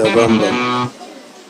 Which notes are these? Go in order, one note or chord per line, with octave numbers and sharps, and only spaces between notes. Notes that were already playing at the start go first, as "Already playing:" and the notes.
G3
B2
A2
F#3
B2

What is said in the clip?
הרמב"ם.